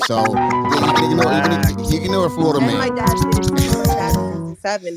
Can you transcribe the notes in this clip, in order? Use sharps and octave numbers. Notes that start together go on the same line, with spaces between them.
B2 G5
B2 G5
A#5
B2 B5
B2 B5
B2
A#5
B2
G2
G2
G2
G2
A#3
G2
B3 B5
B3
C#3
C#3
B3
B3
F#3 B5
C#4
F#3
C#4
A#3
A#3 G5
E3 A#5
F#2
E3